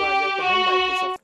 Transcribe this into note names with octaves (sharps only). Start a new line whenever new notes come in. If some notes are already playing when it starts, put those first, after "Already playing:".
Already playing: G4
F#4